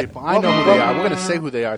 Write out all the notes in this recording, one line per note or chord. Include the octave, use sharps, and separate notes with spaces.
A3 D4 D#5 C6
F#3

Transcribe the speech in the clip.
people. I Well- know who well- they are. We're going to say who they are.